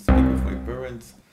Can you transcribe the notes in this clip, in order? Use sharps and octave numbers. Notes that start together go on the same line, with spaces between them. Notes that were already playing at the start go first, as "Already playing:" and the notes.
C2